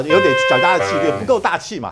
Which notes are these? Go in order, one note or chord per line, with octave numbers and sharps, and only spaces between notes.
C5
G2